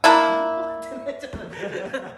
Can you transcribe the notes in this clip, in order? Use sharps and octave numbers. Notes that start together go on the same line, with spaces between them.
A#3 D4 E4